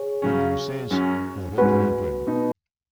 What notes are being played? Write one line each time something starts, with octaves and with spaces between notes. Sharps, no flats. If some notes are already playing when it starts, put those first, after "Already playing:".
Already playing: G#4 C#5
C#3 F#3 C#4
F#2 F#3 C#4
G#2 G#3 C#4 F#4 B4
B2 B3 D#4